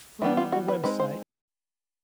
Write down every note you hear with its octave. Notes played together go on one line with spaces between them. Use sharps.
E3 G3 B3 D4 E4
F4
F#4
B4
G#3 C4 D#4 B4
C5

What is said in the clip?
from a website